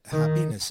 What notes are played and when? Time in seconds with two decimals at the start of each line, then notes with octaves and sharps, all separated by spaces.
0.12 D#3